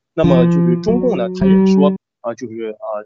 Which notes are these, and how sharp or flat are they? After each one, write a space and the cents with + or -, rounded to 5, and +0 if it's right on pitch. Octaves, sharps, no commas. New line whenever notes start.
F3 -35
F#3 -10
G3 -45